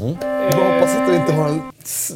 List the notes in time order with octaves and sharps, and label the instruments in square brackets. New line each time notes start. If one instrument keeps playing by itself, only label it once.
[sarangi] C4 [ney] D5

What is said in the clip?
Mm. Jag bara hoppas att du inte har en